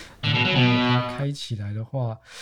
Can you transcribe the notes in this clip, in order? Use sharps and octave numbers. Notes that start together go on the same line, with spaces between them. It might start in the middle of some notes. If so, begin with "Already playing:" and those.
D3
B2
F#3
B2